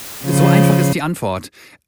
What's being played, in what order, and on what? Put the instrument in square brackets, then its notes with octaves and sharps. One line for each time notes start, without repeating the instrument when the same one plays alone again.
[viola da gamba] C#3 F3